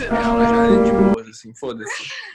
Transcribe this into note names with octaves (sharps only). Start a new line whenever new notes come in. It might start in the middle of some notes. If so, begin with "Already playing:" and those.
A#3
A#3
G3
G3